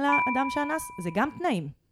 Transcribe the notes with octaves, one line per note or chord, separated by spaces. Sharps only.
B5 D7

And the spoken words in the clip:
לאדם שאנס זה גם תנאים